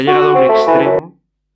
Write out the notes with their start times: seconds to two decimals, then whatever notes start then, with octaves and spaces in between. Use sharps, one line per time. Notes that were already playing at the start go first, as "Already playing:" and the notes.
0.07 F#4
0.35 C4
0.49 A3
0.67 E3
0.86 F#2